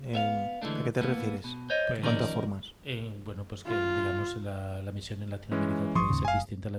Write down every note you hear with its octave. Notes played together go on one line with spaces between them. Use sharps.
B3 E5 F5
D3 E3 F#3 G#3 A3 D4
A2 E3 A#3 B3
B2
C5 C#5 D#5
D#3 F3 C#4 D#4 A#4 D5
F4
E3 G#3 C#4
A1 F3 C6 C#6 D#6
D#2 G#2 C#3
F#1 F5 G#5